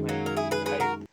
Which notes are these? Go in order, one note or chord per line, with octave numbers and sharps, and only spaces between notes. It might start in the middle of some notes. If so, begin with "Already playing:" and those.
Already playing: F#2 D#3 G#3
F#3 A#3
A#4
E4 G#4
G#4 B4
G#4 B4
F#4 A#4